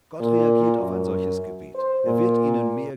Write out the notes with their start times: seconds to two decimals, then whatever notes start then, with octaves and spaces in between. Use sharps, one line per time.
0.20 A#2
0.80 F#2
1.74 C5
2.05 A#2